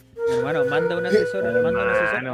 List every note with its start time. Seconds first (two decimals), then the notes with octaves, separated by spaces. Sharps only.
0.17 A#4
0.40 B4
0.62 B4
0.77 A#4
0.86 B4
1.89 C5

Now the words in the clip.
Hermano, manda un asesor, manda un asesor Hermano.